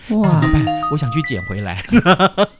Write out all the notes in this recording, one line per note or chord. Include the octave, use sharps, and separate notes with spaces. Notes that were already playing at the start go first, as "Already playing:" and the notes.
D#3
D#4
F5
D#6
B6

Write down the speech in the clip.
哇，怎么办？我想去捡回来。